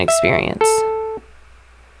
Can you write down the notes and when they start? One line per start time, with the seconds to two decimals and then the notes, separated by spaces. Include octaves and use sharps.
0.08 E5
0.61 A4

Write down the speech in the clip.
experience.